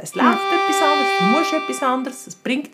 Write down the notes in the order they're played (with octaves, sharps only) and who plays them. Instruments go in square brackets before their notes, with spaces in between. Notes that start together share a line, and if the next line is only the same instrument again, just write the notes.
[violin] G4 D6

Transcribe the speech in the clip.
Es läuft etwas anderes, du musst etwas anderes, es bringt